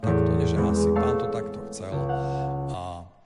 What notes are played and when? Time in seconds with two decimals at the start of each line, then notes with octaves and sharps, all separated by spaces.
0.03 E2 A2
0.56 E3 G#3 B3 C4
0.95 A3 C#5 F5 A5 E6 C7
1.92 C#2
2.09 F5 F#5